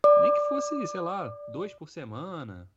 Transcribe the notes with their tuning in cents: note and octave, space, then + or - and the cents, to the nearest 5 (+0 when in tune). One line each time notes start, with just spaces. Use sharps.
D5 -5 D6 +30